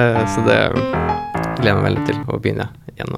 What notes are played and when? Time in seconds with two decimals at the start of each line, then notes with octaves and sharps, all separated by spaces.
0.15 G2
0.76 C4
0.93 E1
1.09 G#5
1.35 A1
1.59 D2
1.96 D3